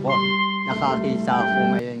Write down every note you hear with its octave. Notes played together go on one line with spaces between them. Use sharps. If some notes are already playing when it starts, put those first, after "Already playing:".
Already playing: G3
C6
A3
G3
A3
G3 G5
A3
G3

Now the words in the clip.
ko. Nakakita ako ngayon